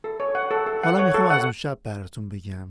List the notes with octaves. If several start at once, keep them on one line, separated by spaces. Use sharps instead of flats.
A4
C#5
F#5
A4
A4
F#5
C#5
A4
F#5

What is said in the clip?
حالا می‌خوام از اون شب براتون بگم.